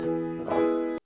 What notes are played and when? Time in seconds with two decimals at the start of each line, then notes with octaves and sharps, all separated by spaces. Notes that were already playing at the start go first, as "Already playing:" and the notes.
Already playing: E3 B3 E4 G#4
0.47 G#3 B3 E4 G#4